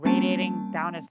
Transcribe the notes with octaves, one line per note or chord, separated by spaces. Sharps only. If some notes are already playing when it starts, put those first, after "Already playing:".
G3 A#3 C4 C#4 A5